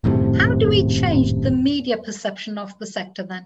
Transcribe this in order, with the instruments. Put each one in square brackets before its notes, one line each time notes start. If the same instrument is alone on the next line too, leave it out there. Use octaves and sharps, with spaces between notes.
[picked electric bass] D#1 F#2 A2 C3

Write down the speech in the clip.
How do we change the media perception of the sector then?